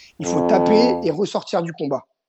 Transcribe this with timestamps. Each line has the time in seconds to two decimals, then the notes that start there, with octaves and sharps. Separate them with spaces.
0.21 F2